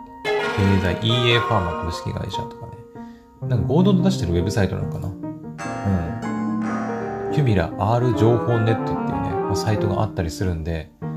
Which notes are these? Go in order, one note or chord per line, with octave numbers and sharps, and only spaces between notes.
G#4 E5
A3 A#4
G4
F4 A#4
C3
E2 G2 A#3 D#4 A5
F#3 A3 B3 F#4 F#5 G#5 C6
B1 G2 B2
D2 G4 E6 G6
E4
C#3
E3
F4
C4
D3
A#3
C#4
G4
D#4
G4
F3